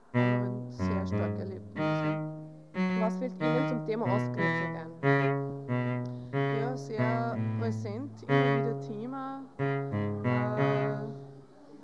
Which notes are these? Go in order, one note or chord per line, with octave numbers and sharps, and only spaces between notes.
B2
F#2
G#2
D#3
F#3
D#3
B2
E3
C#3
B2
C#3
B2
A2
C#3
C#3
G#2
B2
C#3